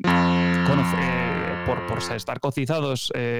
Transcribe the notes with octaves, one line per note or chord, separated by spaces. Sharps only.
F2 F3